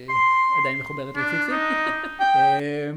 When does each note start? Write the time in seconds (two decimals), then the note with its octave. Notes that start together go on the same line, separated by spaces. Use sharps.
0.09 C6
1.16 D4
1.51 D#4
2.20 G5